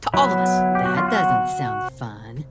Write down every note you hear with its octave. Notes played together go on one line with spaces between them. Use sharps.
F#3 B3 E4
G4
F#4
F4
F#4